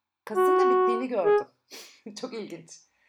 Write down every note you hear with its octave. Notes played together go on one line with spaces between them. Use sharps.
F#4
G#4